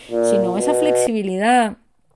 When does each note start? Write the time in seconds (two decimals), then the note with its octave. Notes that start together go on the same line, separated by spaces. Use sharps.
0.11 A#2
0.53 B2